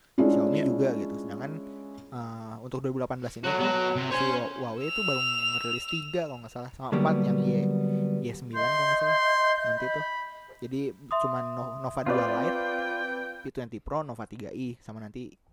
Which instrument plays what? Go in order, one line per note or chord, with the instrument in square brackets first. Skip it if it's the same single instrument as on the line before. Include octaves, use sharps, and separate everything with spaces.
[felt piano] G#3 C#4 D4 E4 F4
[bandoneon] F#3 [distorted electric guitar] A3 F#4
[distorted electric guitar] B3 F#4
C3
[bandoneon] C5 [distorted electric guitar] C#5 G#5
[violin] E6 F7
[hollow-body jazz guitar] D3 F#3 G3 A#3 B3
[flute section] D#5 E5 G6 [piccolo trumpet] C6
[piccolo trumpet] C6
B5
[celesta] E5 C6 D#6
[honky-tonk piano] C4 B4 D5 [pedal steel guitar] F4 [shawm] G5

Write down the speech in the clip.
Xiaomi Iya. juga gitu. Sedangkan eh, untuk 2018 ini tuh si Hua- Huawei itu baru ngerilis 3 kalau nggak salah sama 4 yang Y Y9 kalau nggak salah nanti tuh jadi cuman No- Nova 2 Lite P20 Pro Nova 3i sama nanti